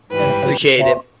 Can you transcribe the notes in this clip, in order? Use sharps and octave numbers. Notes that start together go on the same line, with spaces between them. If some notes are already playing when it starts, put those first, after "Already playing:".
G#2 E3 G3 B4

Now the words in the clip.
and a place. Appreciate it.